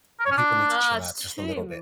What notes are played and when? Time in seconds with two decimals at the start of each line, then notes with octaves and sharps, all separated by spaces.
0.20 A#4
0.26 C#5
0.31 C#4
0.37 D4